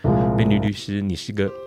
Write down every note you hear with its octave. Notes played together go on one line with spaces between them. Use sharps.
C2 A#2 F3 G#3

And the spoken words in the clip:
美女律师，你是个